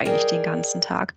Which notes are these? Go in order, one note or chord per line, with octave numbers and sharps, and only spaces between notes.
G#4 A#4 D5 D#5 G5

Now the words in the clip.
eigentlich den ganzen Tag?